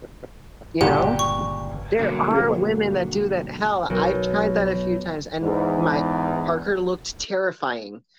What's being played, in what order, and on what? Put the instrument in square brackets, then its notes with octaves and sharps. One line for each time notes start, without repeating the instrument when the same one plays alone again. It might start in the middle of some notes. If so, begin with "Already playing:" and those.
[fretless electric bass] G1 C#3 [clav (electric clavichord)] G2 A#2 G#3 [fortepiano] G4 [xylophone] F#5
[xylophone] C#6
[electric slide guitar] G2 B2 D3 F#3 A#3
[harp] B1
[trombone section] E2 G#2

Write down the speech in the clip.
you know? There are women that do that. Hell, I've tried that a few times, and my Parker looked terrifying.